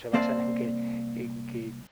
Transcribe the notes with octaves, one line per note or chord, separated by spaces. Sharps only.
C2 A#3 C4 C5 D5 A5